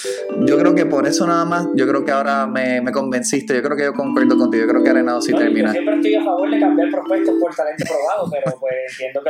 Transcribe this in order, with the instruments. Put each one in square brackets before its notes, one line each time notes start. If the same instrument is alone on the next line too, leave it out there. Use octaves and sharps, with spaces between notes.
[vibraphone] G4 B4
A4 D5
D4 G4
E4
D4
E4
D4 G4
G4 B4
A3
B3
D4
E4
E4
A4 D5
G4 B4
E4 A4
D4 G4
D4
E4
D4 G4
E4
G4
A4